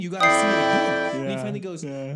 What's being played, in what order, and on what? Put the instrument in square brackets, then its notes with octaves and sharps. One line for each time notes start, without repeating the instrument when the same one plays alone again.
[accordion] F2 G5 [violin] E4 [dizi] D5 [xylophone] D#6 C7